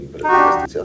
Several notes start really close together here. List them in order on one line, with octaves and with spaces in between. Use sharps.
D#4 F#4 G4 D4